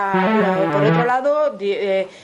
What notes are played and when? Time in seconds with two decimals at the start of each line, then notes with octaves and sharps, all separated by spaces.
0.14 F#3
0.27 A3
0.40 F#3
0.56 E3
0.70 D3
0.88 E3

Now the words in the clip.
por otro lado, eh,